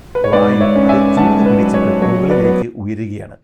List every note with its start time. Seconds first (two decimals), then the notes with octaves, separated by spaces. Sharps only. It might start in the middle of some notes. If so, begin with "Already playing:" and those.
0.15 B4
0.24 C#5
0.32 G#2 B4 D5
0.61 C#5 E5
0.76 C#4
0.89 E5 G#5
1.17 G#2 F#5 A5
1.46 B4
1.60 F#3
1.74 C#5
2.02 F#3 C#5
2.30 B4 D5
2.45 B3